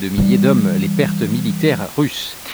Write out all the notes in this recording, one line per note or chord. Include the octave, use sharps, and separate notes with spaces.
E3 G3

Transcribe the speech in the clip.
de milliers d'hommes les pertes militaires russes.